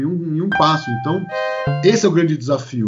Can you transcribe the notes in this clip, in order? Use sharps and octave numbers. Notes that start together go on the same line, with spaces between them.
G5 G6
C5 D#5
D3 F5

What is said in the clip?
Em um, em um passo. Então, esse é o grande desafio.